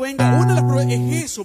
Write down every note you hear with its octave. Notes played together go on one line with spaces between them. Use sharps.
B2